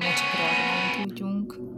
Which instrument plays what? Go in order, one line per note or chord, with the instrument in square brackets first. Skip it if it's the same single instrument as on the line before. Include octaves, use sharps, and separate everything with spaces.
[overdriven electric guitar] B3 C#4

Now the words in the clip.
ne csak reagálni tudjunk,